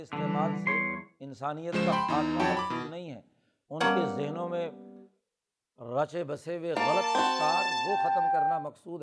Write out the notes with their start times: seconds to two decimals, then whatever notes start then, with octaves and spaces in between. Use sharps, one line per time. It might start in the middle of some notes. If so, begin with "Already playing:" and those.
0.13 D3 E3 G3
0.67 E2 C#5 C6
1.72 C#2 F3 G#3 C5 E7
1.92 G5 B5 C6
2.08 E2 D#4
2.39 F2 F#3 F#4 C#5 G5 A5
2.57 B5 D6
2.70 B2
3.80 G3 A#3 B3 C#4 F#5
6.76 A#3 A5
7.15 C4 F#4
7.88 G5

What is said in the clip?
استعمال سے انسانیت کا خاتمہ مقصود نہیں ہے۔ ان کے ذہنوں میں رچے بسے ہوئے غلط افکار وہ ختم کرنا مقصود